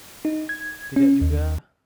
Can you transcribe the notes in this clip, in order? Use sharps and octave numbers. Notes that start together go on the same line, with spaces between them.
D#4
G#6
C#4
D#2